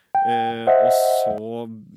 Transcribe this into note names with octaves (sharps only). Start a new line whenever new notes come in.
G5
C5 D#5 E5 F#5